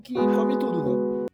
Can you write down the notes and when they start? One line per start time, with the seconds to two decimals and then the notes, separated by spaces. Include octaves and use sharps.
0.15 G#3 B3 F#4
0.83 G#3 B3 F#4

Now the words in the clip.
que come tudo, né?